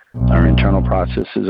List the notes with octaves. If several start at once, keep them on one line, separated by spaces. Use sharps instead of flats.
B1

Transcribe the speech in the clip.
our internal processes.